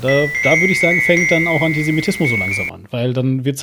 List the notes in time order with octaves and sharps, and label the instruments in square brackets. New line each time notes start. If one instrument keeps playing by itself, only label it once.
[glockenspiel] B6
C7
C#7
C7
C#7
B6
C7
C7
C#7
D7